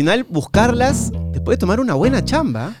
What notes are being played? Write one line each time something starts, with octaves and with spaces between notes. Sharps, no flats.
D#2 G#2 B2 F3
D#2 A#2 F#3 A3
E2
B1 D#3